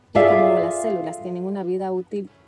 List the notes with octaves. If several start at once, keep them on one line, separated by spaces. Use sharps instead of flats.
F4 G#4 A4 D5 E5 F5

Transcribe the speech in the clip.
Y como las células tienen una vida útil